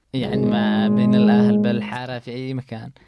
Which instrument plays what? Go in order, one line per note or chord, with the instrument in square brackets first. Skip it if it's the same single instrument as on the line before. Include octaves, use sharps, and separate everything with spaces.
[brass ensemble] G#1 G#3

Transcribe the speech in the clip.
يعني ما بين الأهل بالحارة في أي مكان.